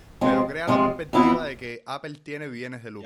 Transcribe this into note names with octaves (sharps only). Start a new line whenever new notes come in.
C3 F3 G#3 C4
C3 F3 G#3 C4
F2 E3 B3 E4